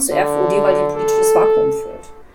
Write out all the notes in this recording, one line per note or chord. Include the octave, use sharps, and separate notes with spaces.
D3
A4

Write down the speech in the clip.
zur FOD, weil die ein politisches Vakuum füllt.